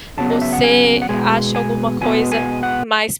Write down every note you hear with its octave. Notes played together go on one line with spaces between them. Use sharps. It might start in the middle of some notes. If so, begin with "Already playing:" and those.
F#2 C#3 F#3 B3 A5
D#5
E5
F#5
G#5
F#5
B2 G#3 B3 G#5
G#5
E2 B2 G#3 B3 G#5
G#5
F#5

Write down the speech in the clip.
você ache alguma coisa mais